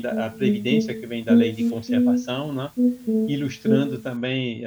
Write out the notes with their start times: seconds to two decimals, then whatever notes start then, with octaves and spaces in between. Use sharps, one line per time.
0.12 A3
0.41 G#3
0.71 A3
1.30 A#3
1.60 A#3
1.89 B3
2.78 B3
3.08 A3
3.67 A3